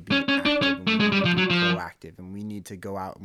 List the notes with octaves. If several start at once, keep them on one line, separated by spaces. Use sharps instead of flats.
C#4
C#4
D4
C#4
A3
G#3
G3
F3
F#3
F3